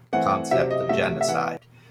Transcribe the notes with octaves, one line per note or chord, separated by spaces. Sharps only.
E3 A3 C4 F#5
C3 F#3 C4 E5
D#5
C3 F#3 A3 E5
E5
E3 B3 F#5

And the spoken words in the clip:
concept of genocide.